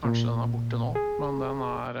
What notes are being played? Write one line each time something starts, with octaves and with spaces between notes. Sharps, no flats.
A#2
G#4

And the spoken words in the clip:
kanskje den er borte nå, men den er,